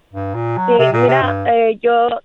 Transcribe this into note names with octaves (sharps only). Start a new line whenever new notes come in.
G2
A#2
F#3
C3
A#2
C3
G2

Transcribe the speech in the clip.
Sí, mira, eh, yo